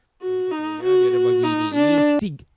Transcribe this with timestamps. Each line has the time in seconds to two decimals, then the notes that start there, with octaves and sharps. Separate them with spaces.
0.22 F#4
0.51 D#4
0.83 F#4
1.14 F#4
1.43 D#4
1.75 D4